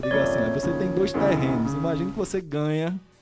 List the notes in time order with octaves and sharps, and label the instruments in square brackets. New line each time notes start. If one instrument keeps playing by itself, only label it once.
[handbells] D5
[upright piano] F#1 F2 C3 F3 [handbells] C#5
[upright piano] D#2 C#3 F3
E1 D2 C#3 E3
C#3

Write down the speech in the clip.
Eu digo assim: ó, você tem dois terrenos, imagine que você ganha